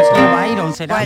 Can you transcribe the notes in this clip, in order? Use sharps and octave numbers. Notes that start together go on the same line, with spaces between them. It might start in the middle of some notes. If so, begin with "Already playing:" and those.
Already playing: A#4 D5
F3 C4